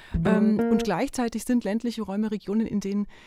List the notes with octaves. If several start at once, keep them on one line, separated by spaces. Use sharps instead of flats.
E3
F#3 G3
A#3